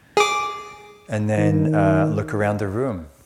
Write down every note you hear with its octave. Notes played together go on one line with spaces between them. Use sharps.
G#4 D6
D#3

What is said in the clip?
And then uh, look around the room.